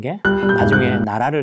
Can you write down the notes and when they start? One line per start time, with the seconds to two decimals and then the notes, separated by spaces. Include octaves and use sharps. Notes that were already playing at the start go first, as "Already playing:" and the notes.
0.25 G3 F#6
0.43 G3
0.49 G6
0.61 G#2
0.72 F#6
0.78 G#2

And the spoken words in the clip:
게 나중에 나라를